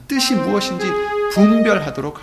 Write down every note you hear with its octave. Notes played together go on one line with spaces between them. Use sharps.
C4
G#4
D#5